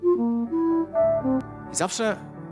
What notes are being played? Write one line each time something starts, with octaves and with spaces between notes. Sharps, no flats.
F4
A#3
E4
E5
C4